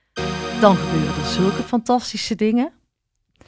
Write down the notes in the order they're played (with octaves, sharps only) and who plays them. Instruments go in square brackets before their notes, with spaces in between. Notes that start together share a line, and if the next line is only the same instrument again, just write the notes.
[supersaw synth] D#2 F#3 A#3 D#6 G6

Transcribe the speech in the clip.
dan gebeuren er zulke fantastische dingen.